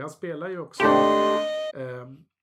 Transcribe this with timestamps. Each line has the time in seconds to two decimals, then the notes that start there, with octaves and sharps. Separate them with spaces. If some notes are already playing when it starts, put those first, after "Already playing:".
0.80 G#1 A3 D4 G4 D#5 C6